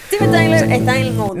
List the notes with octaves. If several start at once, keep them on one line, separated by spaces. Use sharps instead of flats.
A#1 A2 E3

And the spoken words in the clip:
Steven Tyler está en onda.